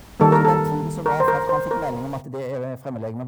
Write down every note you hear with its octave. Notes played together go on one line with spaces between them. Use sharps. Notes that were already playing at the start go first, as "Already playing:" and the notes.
D#3 G3 A#3 A4
A#4
A4
A#4
C5
A#4
C5
A#4